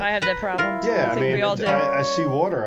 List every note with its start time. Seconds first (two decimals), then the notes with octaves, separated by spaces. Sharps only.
0.22 B4 A#5
0.58 E4 F4 A#4
1.66 G3 A#3 C#4 C#5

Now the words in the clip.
I have that problem. Too. yeah, I I, mean, we all do. I, I see water.